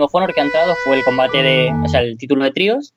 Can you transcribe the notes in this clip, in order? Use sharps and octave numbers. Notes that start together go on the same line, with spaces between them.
B4
D#3 A4 D6
F2 A#3 G#5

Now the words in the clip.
of Honor que ha entrado fue el combate de, o sea, el título de tríos,